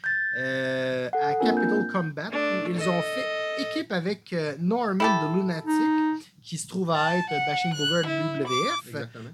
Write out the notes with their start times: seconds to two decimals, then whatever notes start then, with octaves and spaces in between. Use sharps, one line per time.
0.04 G6 A6
1.13 A4 F#5
1.40 A#3 C4 D4 F4 A#4 G#5
1.57 G6
2.29 A3 D4
2.76 A4 D#5
5.00 E4 G4 A4
5.66 D#4
6.95 A5
7.30 F#5
7.74 F#6
8.07 E4
8.47 D6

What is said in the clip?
euh, à Capital Combat où ils ont fait équipe avec Norman de Lunatic qui se trouve à être Bashing Booger de WWF Exactement.